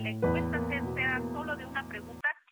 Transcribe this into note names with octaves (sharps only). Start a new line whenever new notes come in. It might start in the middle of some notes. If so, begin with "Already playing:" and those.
Already playing: A2
E2 B4
A#3
B2
A#3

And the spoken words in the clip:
la encuesta sea solo de una pregunta